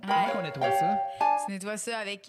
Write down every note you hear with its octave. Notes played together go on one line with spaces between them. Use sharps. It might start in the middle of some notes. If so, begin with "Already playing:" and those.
A#4 G5 B5
A#4 C#5 F5
G4 C#5 F5 G5
D4 G#5 A5